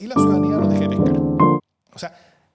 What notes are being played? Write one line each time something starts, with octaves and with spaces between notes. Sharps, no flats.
G2 D3 A3 D4 D6
G2 D3 G3 A#3 E4
E2 D3 A3 C4
D3 F3 A#3 C6